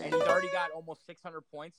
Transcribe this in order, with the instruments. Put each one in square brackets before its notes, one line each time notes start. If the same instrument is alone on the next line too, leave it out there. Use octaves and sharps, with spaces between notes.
[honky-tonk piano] B4
D5
C#5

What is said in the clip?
and he's already got almost 600 points.